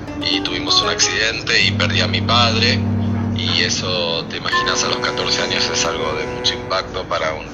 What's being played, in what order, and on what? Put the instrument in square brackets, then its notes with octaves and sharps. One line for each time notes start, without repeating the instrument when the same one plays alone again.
[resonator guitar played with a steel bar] D4
D4
G4
D4
F#4
G#3
G#4
[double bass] G2 A#3
[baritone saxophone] B2 [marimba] C6 A6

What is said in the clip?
y tuvimos un accidente y perdí a mi padre y eso te imaginas a los 14 años es algo de mucho impacto para un